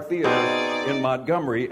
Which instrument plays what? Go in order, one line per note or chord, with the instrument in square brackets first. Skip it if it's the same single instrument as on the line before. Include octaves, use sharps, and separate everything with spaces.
[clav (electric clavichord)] B2 C4 [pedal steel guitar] D#4 [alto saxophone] G#4 [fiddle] D5